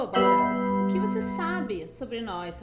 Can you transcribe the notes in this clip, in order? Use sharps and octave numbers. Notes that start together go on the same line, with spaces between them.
G3 B3 E5 B5 G6 C7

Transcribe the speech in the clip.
about us? O que você sabe sobre nós